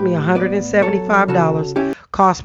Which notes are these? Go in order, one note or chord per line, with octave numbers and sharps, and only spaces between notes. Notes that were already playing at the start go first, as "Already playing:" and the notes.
Already playing: A2 G4 B4
B3 B4 D5
F#3 A4 C#5
C#3 F#4 A4
C#4 E4 G4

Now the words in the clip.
me $175 cost